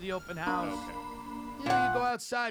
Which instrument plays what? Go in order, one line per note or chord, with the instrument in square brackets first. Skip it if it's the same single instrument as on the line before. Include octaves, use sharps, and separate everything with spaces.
[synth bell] F6
A#3 D4 B5
[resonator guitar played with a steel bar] A#2 F#5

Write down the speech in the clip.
the open house, Okay. you know, you go outside